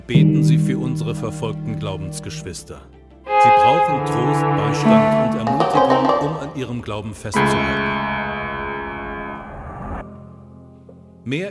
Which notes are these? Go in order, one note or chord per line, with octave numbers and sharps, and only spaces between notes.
D#3 G3
G#4 C5
D3 E3
A3
C#3
F#3 G4
C4 C#4 C5
C4 D#4
F3 D5
C#2 G#3 A3 B5